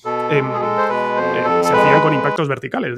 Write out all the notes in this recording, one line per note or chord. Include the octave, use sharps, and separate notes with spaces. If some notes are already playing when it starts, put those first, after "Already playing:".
B2 A4
G#3
G#4
G#3 A4
C5
B2 B4
F2 C5
F2 A4
A4
G#3 B4
F2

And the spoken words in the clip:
eh, eh, se hacían con impactos verticales.